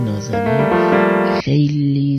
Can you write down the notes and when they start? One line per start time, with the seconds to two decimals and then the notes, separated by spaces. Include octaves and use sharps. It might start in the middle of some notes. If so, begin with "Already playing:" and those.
Already playing: D#3 G3
0.33 A#3
0.46 A3
0.59 G3
0.71 F3 A3
0.92 G3 A#3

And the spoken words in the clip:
نازنین. خیلی